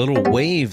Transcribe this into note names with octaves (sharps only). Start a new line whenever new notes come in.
C4
G3 B3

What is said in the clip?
little wave